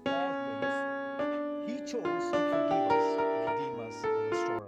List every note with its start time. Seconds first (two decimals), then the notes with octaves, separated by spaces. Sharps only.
0.06 C#4
0.62 C#4
1.19 D4
2.05 F4
2.33 D4
2.52 E4
2.71 G4
2.90 A#4
3.18 A#4
3.47 A#4
4.04 A4
4.32 F4